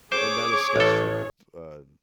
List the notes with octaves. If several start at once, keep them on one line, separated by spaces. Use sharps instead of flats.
G#4 C5 C#5 D6
A1 A4